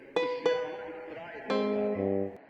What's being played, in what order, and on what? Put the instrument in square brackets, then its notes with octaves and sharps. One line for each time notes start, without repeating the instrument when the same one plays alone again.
[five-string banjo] B4
B4
[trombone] G#3 [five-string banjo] C4
[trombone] G2